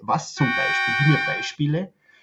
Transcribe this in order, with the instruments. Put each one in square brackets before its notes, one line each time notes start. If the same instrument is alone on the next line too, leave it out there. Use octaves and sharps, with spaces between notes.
[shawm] F#4 [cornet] G5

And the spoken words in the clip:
was zum Beispiel? Gib mir Beispiele.